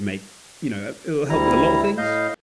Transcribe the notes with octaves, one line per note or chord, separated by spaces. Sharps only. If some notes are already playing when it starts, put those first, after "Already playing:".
D2 G3 E4 A#5
A2 D#5 F5 G6